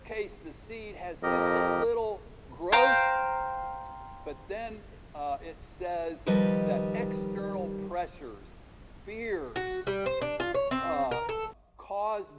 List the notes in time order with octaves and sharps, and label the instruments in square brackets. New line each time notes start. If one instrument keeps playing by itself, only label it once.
[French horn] F2 [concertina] G4 A#4 D#5
[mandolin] C5 F5 G5 A#5
[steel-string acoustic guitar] D#3 F3 G3 B4 D#5
[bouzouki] F#4
G3
C5
D4
F4
C#5
C4
A#4
A4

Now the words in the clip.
case, the seed has just a little growth but then uh, it says that external pressures, fears, uh, cause